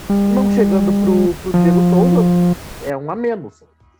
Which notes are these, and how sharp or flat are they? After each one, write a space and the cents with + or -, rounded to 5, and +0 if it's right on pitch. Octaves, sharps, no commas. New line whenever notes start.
G3 +40
F3 +15